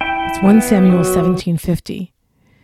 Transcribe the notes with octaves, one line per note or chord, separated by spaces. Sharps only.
E4 G5
B3
F#3